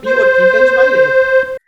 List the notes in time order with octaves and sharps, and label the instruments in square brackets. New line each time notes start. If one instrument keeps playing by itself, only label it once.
[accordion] C5